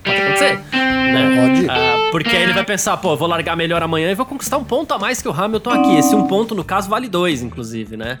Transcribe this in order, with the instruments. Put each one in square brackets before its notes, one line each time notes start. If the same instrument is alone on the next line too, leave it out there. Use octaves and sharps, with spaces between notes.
[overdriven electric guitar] G3
C4
A4
A#3
[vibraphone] C4 C#4 D#4 D5 F#5